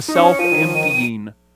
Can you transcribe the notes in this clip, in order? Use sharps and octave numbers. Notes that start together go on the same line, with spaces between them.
D#4
C#4 C#7
F3 D#7
D#3
F3
D#3